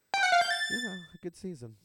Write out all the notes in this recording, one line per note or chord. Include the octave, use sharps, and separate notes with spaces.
G5
F#5
F5
G6
A6